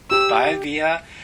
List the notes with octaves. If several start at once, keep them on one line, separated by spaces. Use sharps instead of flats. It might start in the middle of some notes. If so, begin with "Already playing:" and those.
G4 E6